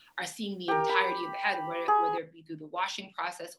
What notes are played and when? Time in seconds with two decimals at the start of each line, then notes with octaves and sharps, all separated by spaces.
0.68 G4 A#4
0.89 B5
1.88 G#4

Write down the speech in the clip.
are seeing the entirety of the head, whether, whether it be through the washing process